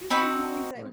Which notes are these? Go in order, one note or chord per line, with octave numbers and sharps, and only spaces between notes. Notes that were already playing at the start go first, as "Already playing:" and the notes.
C4 D#4 F#4 B5